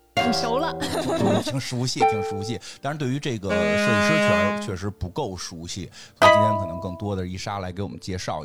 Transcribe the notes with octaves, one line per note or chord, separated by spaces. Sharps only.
E2 G4 C5 C#5 F5
C4
A2 F#3 G3 A#3 C4 G#4
A4 G5
G#3
E4 D#5 A#5 B5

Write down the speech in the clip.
挺熟了，挺熟悉，挺熟悉。但是对于这个设计师确实确实不够熟悉，所以今天可能更多的是伊莎来给我们介绍。